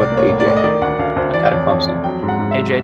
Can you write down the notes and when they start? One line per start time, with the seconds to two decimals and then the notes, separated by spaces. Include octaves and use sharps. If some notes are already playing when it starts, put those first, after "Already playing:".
Already playing: C2 A2 D5
0.12 A#3
0.17 C#5
0.29 A2
0.40 D5
0.46 A2
0.57 D#5
0.64 D#3 D5
0.82 D2 F#5
0.99 D2 F5
1.16 D2 C5
1.34 E3 D5
1.52 F2 C#5
1.69 F2 C#5
1.86 F2 D5
2.04 F#3 G5
2.23 G#2
2.28 F#5
2.39 G#2
2.51 E5
2.57 F#3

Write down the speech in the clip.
with AJ Okay. out of Clemson. AJ